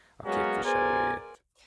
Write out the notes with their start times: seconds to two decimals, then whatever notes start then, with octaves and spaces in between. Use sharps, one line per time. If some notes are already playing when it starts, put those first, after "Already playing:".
0.26 F#3 G#3 A#3 B3 C#4 F#4
0.65 B3 G#4 A#4 C5 D5 G#5